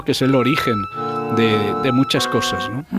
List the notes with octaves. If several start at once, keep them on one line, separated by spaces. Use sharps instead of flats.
E6
A#2 D3
B3 F#4 C5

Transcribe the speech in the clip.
Que es el origen de, de, muchas cosas. ¿no?